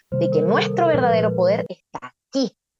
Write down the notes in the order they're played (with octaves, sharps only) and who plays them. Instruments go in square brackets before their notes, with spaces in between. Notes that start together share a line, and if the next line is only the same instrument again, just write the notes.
[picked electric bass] C3 D#3 G3 A#3 [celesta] C5
[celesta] A#4
A4
A#4
[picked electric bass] A#2 F3 G#3 [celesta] B4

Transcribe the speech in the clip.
de que nuestro verdadero poder está aquí,